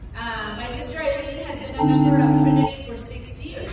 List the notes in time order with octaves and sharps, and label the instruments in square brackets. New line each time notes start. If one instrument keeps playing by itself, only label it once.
[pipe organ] D3 C4 D4 D#4